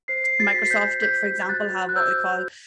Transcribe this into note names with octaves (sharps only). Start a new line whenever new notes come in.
C5 C7
C7
F#4 A6 C7
B6
C7
C5 G6 B6
C5 G6 B6
F#4
F#6 A6
F#4
F#6
C5 E6 G6
F#4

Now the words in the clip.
Microsoft, for example, have what they call